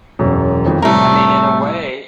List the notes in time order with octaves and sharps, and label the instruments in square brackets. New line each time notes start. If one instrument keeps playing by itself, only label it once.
[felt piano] E1 F#2
F2 D#3
[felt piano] A2 C3 G3 [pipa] A3 A#4